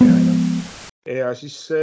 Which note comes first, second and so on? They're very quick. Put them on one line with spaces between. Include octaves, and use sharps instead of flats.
B3 G#3 F3